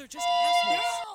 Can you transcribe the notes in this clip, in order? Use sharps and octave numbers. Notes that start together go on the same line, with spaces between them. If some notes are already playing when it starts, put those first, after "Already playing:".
F5 B5